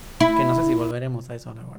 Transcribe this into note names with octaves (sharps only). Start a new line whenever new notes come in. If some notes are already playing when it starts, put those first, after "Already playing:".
E4